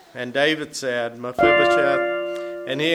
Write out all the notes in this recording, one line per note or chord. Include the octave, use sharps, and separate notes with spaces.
F4 D5 F5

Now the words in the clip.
And David said, Mephibosheth, and he